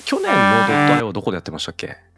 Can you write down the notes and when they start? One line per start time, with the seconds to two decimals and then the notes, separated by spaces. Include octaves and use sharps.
0.25 G3
0.66 D3